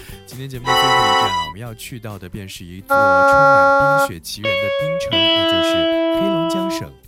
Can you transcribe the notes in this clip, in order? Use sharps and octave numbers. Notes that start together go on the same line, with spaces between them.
C4 F#4 A4 B5
C#4
C#5
E4